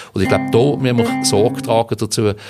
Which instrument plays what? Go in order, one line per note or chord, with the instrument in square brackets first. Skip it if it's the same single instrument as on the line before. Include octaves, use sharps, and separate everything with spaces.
[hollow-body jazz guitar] C#2 C4
C#2
C#2
A#3
C#2 C4
C#3